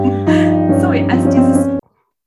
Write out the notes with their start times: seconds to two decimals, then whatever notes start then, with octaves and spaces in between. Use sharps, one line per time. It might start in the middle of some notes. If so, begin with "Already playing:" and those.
Already playing: G2 G4
0.27 F3 D#4
0.69 G2 C#4
1.12 F3 C4
1.25 C#4
1.37 C4
1.55 C#4